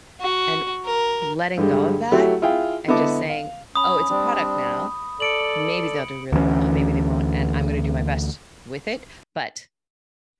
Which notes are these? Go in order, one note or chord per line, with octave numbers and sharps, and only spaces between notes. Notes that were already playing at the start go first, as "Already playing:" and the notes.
F#4
A#4
G2 D3 G3 G#3
F#3 A3 E4 F#4 G4
E4 F4 G#4 F5 G5
D3 B3 E4 D#5 A5 D6
F5
C#4 B5 D#6
G3 C4 D4
A4 D5 C#7 D7 F#7
D2 E3 G#3 C#4